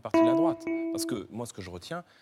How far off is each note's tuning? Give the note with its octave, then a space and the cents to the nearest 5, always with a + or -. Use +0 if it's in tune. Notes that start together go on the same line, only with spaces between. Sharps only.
E4 +0
E4 +5